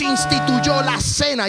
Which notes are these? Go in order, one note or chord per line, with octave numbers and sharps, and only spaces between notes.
F#4
D3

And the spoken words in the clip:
instituyó la cena.